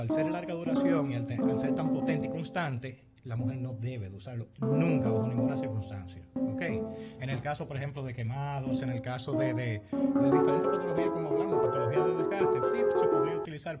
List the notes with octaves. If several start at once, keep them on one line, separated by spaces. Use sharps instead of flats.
D#4
C4
C#4
C4
A3
C4
C4
C4
A3
C4
A3
C4
C4
A3
A3
C4
C4
A3
C4
D#4
C#4
C4
C#4
F#4 A4
A4 C#5
G#4 C5
E4 G#4
E4 G#4
F#4 A4
C5
A4 C#5
F#4 A4
E4 G#4
F#4 A4
G#4 C5
G#4 C5
F#4 A4
E4 G#4